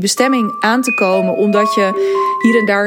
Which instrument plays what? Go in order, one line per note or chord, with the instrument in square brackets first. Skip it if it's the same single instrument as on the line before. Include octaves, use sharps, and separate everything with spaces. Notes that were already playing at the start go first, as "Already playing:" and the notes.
[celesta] D6
D#7
E5
C#6
G4
C6
B6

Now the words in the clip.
bestemming aan te komen, omdat je hier en daar